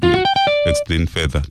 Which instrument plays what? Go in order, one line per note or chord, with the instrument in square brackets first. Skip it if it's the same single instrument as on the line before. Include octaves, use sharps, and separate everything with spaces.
[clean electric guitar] F4
F#4
G5
G5
D5